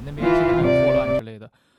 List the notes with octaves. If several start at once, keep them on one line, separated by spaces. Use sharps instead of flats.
E3 F4
C3 D5